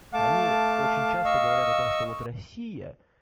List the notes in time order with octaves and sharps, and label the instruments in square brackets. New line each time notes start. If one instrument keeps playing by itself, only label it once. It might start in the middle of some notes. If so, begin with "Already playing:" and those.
[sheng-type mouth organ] A3 A5 D6 [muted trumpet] F5
[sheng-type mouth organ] D#5 C#6 E6